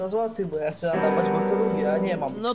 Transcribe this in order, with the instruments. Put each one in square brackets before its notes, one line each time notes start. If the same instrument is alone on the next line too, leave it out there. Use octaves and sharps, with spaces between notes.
[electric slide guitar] F#3 G3 B3 C4 D4 A#4